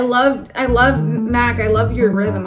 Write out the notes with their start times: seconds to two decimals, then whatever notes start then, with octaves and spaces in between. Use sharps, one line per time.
0.68 A#1
0.80 D2
0.96 D#3
1.17 A3
1.30 D#1
1.46 F#1
1.62 F#1
1.76 G#2
1.87 A#1
2.01 G3
2.13 G3
2.27 G2